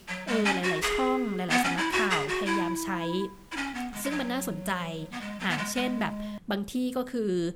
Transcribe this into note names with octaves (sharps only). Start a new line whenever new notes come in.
F#3
G#3
C#4
F#4
G#4
B3
C#4
E4
F#4
G#4
F#4
E4
E4
C#4
B3
G#3
G#3
F#3
B3
G#3
F#3
B3
G#3
G#3